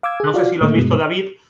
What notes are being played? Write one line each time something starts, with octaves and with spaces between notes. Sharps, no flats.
F5 D6 E6 G#6
G#4 F#6
F4 F#4 D5 F5
A2 D3 A3 A#3
G2 B2 G#3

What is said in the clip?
no sé si lo has visto, David,